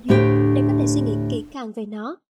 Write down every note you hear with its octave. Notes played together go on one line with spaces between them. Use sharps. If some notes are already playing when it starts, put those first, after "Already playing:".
D2 A2 D4 G4 C5 G5